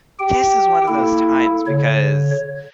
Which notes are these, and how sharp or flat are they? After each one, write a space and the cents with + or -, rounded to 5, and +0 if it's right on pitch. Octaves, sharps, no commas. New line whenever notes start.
G4 +0 G5 -20
A#3 -30 E4 +0 A4 +0
D3 -45 C#5 +0